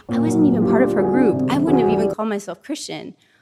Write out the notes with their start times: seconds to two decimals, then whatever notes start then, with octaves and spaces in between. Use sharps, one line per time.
0.09 A#2
0.26 F#3
0.44 A#2
0.62 G3 F4 G4
0.79 D3
0.97 G3 F#4 G#4
1.15 D3
1.32 C3
1.51 E3
1.67 E3 F#4 G#4
1.86 G3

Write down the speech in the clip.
I wasn't even part of her group. I wouldn't have even called myself Christian.